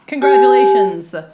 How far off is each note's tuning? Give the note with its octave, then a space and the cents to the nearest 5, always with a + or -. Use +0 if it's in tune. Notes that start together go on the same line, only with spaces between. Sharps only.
G4 +0 G#5 +20